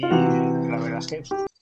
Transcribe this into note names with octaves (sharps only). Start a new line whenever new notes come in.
F4
C3 E3 F#4
G4